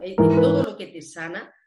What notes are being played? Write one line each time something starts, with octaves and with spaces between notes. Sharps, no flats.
G#2 E3 A#4
B4